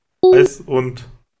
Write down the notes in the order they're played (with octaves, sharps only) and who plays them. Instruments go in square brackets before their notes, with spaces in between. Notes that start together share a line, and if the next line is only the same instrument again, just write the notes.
[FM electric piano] F#4